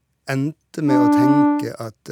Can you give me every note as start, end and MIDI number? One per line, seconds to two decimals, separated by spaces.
0.87 1.64 62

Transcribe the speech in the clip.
endte med å tenke at